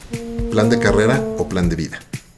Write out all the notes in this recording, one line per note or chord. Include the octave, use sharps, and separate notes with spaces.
A#3
A#3
A3